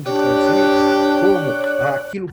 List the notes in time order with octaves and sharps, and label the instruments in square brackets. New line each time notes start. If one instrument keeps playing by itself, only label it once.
[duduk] D4 [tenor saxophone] G4 [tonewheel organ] C#5 D5 F#6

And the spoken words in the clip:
de conflitos, como aquilo